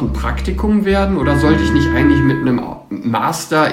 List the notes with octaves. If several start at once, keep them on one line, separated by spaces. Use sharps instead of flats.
C2
C#2
D#2 E4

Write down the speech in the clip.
ein Praktikum werden oder sollte mhm. ich nicht eigentlich mit einem Master